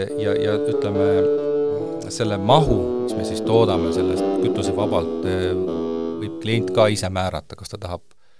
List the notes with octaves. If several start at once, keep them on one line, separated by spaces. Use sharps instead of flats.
D3
D3
C#3
D3
D3
E3
E3
D3
C#3
B2
A2
E2
F#2
E2
F#2
G2
F#2
A2
G2
F#2
E2
F#2
E2
F#2